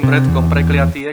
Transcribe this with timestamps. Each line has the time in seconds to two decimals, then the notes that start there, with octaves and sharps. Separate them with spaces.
0.03 C3
0.28 E2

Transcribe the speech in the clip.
predkom prekliatý